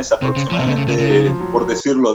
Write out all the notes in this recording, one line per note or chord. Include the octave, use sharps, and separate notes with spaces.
C3 C4
C#3
F3
C3
C#3 A3
C#3
C#3
C#3
F#3
F3
F#3
F#3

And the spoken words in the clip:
es aproximadamente, por decirlo,